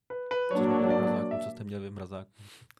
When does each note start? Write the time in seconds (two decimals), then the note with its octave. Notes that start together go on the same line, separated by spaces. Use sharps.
0.10 B4
0.31 B4
0.50 F#3 A#3 D4 C#5
0.71 C#5
0.90 D5
1.31 E5